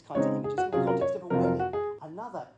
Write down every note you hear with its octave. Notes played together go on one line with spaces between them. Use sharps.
C#3 G#3 C4 D#4 C#5
G#4
F#4
C3 F#3 C#4 F4 G#4
A#4
C#5
F2 C3 F#3 C4 F4 A#4
A#4
F#4
G#4